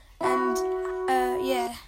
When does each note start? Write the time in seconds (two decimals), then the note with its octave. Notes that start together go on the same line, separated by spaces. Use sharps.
0.21 E4 F#4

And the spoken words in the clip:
and uh, yeah.